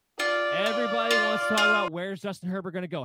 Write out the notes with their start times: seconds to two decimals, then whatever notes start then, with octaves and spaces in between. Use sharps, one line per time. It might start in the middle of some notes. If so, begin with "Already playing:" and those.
0.20 F4 D5
0.66 F4
1.11 F4
1.58 F4